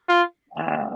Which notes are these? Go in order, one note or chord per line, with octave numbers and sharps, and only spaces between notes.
F4